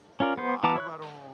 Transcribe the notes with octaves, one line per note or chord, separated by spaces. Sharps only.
C#4 F4 A#4 D5
B3 C5
E3 B3 A5 A#5 D6
E4 C#5 F#6